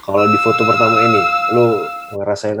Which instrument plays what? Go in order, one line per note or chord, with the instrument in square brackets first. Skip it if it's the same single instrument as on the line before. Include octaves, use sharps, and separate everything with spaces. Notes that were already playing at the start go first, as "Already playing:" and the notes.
[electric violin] F5 E6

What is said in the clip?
kalau di foto pertama ini, lu ngerasain